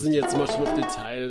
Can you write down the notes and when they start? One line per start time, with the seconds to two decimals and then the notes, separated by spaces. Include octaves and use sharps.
0.23 F4 F#4
0.35 B4
0.49 A3
0.66 D#4 E4 G4
0.82 F#4